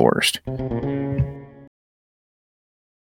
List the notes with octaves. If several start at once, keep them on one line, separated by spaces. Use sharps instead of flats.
C3
C3
A#2
C#3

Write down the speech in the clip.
worst.